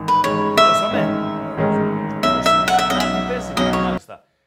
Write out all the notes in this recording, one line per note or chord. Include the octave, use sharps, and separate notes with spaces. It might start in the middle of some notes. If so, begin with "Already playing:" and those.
Already playing: A1 G#2 D#3
B4
A1 G#2 D#3 G#3 C#4 C#5
E5
A1 G#2 D#3 G#3 C#4
A1 G#2 D#3 G#3 C#4
B1 B2 F#3 C#4 E5
E5
F#5
E5
B1 B2 F#3 C#4 D#5
E5
B1 B2 F#3 C#4 D#5
C#5